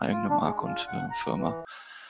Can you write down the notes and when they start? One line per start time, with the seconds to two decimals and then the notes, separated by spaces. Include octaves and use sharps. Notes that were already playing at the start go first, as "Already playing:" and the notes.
0.12 F4
0.30 D4
0.43 G#3
0.65 F4
0.87 F#5
1.11 A#5
1.36 E3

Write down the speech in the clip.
eigene Marke und äh, Firma